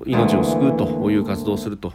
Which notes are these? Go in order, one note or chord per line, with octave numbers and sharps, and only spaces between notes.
D2 A#2 E3 G#3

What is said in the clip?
命を救うという活動をすると。